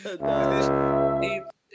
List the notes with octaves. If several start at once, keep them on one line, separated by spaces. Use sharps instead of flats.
C#2 E5